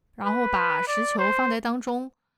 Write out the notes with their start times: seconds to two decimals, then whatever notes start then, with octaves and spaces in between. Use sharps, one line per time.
0.24 B4
0.87 D5
1.18 C5